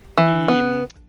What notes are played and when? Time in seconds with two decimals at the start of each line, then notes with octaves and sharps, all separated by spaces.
0.17 E3
0.48 B3